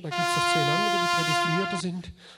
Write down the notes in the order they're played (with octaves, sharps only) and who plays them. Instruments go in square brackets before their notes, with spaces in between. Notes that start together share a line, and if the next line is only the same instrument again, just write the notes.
[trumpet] F4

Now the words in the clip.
Da gibt es doch zehn andere, die prädestinierter sind.